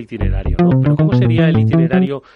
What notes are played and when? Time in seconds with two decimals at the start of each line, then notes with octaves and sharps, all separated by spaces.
0.21 F#1
0.46 D1
0.59 F3
0.71 C3
0.86 D3
0.99 D#3
1.12 B2
1.25 A#2
1.38 E3
1.54 A2
1.73 E3
1.93 F#3